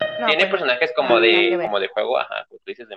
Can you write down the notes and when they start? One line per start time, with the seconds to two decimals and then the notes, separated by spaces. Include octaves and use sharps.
0.01 D#5
1.10 F4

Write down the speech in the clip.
No, tiene pues personajes como nada de, como de juego, ajá, como tú dices, de